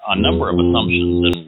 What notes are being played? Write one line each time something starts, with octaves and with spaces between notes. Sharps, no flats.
E2
F2
F2